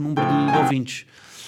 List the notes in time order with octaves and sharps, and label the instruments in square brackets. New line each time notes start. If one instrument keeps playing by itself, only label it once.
[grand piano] A2 F3 G5
G#5
C3 D#3 F#3 G5